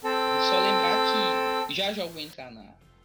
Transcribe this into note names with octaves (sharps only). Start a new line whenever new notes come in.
C4 A4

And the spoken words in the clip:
É só lembrar que já vou entrar na